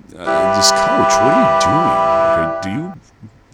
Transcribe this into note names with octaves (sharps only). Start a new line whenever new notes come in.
G3 E4 G4 B4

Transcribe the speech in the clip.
uh, coach, what are you doing? Like, are, do you